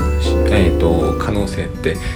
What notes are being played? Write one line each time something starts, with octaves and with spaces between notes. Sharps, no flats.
C4 D4 F4 G#4 A#4 C5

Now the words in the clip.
えーと、可能性って